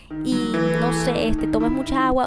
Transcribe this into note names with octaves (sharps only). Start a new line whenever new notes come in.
D#3
F#3
E3 E4
A3
A3
D#3
D#3
E4
D#3